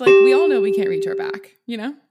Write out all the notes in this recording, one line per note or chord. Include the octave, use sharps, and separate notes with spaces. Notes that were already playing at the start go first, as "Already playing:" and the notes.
G4 E7